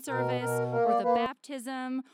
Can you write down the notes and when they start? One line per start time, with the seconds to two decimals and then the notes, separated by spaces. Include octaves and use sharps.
0.09 B2 A#4
0.41 B2 A#4
0.72 A#3 A#4
0.88 D5
1.03 A#3 B4